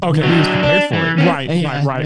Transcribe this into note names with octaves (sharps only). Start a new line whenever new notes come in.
F#3 D4
D4
E3
B3 C#4